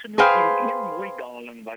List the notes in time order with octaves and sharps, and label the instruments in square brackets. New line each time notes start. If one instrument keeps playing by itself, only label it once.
[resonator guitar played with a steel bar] G#4 B4 C5 F5 G5